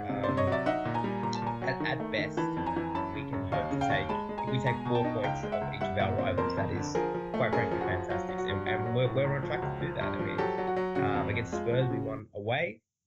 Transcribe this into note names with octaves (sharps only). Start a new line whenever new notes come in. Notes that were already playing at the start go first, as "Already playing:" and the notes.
Already playing: G#2
C3
C5 D5
C3
C#5 D#5
F#3 D5 E5
D#4 E5 F#5
A#2
G#5 A#5
G3
A#2 A#5
A5
A#2 G#5 A#5
F#3
D#3
A3
D#3
E3 A5 B5
F2
G#5 A#5
E3
F#2 A5 B5
C#3
F#2
D#2 D#5 F5
C#3
F5 G5
D#2
G#3 A5 B5
G#3
G#5 A#5
G#3
B2 G#5 A#5
B2
G5 A5
D#4
C#2 F5 G5
G#3
E5 F#5
C#2
G3 E5 F#5
A#2 E5 F#5
C4
F2 A#4 C5
F2
D3
F3 G#4 A#4
F3
A3
F#2 G#4 A#4
F3
F#4 G#4
F3
F#3 F4
F#3
F#4
G2
F#3 F#4
F#3
A2
C#2
F3
F#4
C#2
F3
G2
F3
F#3 G4 A4
F#3
F#4
F#3
C#3 F#4
F2
F2
G#3 F4
F3
F#4
C#3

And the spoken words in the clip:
Um, at at best, we can hope to take if we take four points off each of our rivals. That is quite frankly fantastic, and, and we're we're on track to do that. I mean, um, against Spurs, we won away.